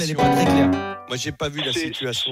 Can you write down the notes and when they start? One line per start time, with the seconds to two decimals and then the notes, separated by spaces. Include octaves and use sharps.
0.18 C#3 G3 B3
0.36 B3
0.46 F#2 A#3 C#4
0.73 G3